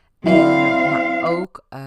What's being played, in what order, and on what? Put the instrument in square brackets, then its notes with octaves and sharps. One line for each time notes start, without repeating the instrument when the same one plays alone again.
[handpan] F#3 E4 D5 [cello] C4 F5